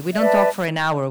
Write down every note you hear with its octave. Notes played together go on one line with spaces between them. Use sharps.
B4 D5 E5 A5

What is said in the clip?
We don't talk for an hour.